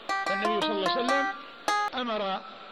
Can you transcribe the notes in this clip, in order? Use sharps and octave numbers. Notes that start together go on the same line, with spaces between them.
G4
G4
F4
D#4
F4
G4
G#4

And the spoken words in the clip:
فالنبي صلى الله عليه وسلم أمر